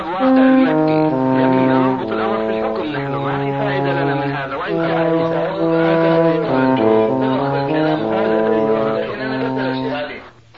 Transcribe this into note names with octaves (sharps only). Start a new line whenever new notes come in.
C4
D#3
C3
A2
C#3
E3
E3
C3
A2
C3
C#3
D#3
A2
C3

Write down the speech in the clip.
بواقع المكي لكن نربط الأمر في الحكم نحن. ما في فائدة لنا من هذا وإن كان هذا الذي ظننته سبق بالكلام هذا الذي لكن ظننته أنا بسألك شيء علي